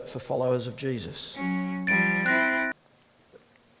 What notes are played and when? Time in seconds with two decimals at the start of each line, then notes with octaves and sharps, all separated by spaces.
1.35 F#3 C#4
1.87 F3 G3 A6 D7
2.26 C4 E4 F#6 A#6